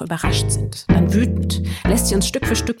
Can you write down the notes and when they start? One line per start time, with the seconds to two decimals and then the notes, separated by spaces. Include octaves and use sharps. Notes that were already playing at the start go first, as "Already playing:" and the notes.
0.24 G#1 C3
0.89 F2 E3 G3 A#3
1.85 A#1
2.42 D#2 A2